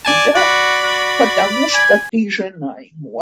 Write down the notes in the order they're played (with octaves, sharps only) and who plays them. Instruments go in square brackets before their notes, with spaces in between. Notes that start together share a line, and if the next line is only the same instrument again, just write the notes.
[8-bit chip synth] D5 G#5 A5
[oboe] F#4 [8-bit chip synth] D5 B5
[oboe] F#4
G#5